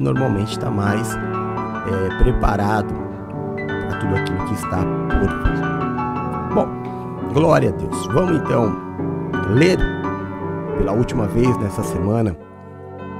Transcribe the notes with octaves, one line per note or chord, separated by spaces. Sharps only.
A2 E6 G6
F#3
A2 D6 F#6
E6 G6
F#3
C#6 E6
A2 B5 D6
D6 F#6
F#3 E6 G6
F#6 A6
A2
F#3
G2
D3 G3
B6
G2 F#6 A6
E6 G6
D3 G3
G6 B6
E2 B5 D6
C#6 E6
C#3 E3 G3
E2 E6 G6
D6 F#6
C#3 E3 G3 E6 G6
D6 F#6
B2 C#6 E6
C#6 E6
F#3 C#6 E6
C#6 E6
B2 B5 D6
F#3
F#2
E3 G3
F#2 B5 D6
D6 F#6
E3 G3 E6 G6
B5 D6
F#2 B5 D6
C#3 E3 G3
F#2 D6 F#6
F#6 A6
C#3 E3 G3
F#6 A6
G2 B5 D6
E3 G3
G2
E3 G3
F#2 A5 C#6
E3 G3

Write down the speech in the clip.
normalmente está mais é, preparado a tudo aquilo que está por vir. Bom, glória a Deus. Vamos então ler pela última vez nessa semana